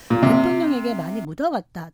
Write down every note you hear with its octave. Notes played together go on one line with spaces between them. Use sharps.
A#2
C3